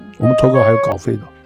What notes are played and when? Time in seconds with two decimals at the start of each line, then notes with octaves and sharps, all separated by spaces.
0.22 D#5
0.53 C#5